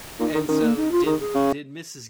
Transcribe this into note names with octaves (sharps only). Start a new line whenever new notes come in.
A#2 D#4
D#3 D#4
D#3 C#4
A#3
D#4
F4
D#3 G#4
G#4
C#3